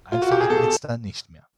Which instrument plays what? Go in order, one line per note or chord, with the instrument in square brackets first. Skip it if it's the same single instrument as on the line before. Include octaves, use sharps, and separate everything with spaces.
[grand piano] F4
F#4
G4
G#4
B2 A4